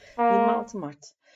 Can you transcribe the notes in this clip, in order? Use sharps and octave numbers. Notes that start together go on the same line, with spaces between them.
A#3